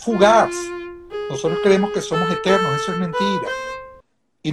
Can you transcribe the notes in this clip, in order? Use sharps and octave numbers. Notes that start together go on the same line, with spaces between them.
F4
G#4
G#4
A4
A4
B4
C5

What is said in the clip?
fugaz. Nosotros creemos que somos eternos, eso es mentira. Y